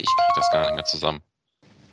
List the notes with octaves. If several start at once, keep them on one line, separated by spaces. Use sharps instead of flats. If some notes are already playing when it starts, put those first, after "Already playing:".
C6
F5
C#6
F5
D#5